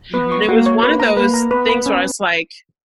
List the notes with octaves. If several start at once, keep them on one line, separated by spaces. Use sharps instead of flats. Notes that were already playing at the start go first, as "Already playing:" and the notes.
B3 B4
C#6
A#3 F#4
C#5
A#3 B4
A#5
A#3 B4
A#5
B3 B4
B5
C#4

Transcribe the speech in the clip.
mhm. And it was one of those things where I was like,